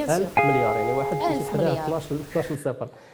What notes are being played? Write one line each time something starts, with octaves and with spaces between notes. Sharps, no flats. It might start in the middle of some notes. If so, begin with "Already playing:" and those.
G#4 F5 G#5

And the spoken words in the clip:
1000 مليار يعني واحد كيزيد حداه 12 12 صفر